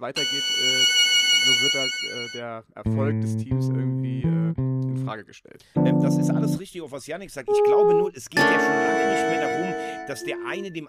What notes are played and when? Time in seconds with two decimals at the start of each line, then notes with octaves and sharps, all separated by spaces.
0.17 F#6 C#7
2.86 A2
3.51 C3
4.24 E3
4.58 C3
5.76 D3 F3 B3 D4
7.49 G#4
8.37 A3 C#4 D4 E4 A#4 F#5 A6
10.21 F4